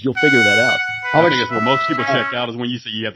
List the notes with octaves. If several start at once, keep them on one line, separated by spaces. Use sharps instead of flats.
F#5
B4
E5
C#4